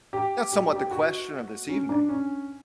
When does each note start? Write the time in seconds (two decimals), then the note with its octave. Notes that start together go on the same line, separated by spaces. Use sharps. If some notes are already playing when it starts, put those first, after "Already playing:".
0.13 G4
0.52 G4
0.72 G4
0.91 F#4
1.69 C#4
1.89 D4
2.09 C#4